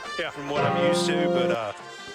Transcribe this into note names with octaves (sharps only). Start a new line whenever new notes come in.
C#3 F3 G3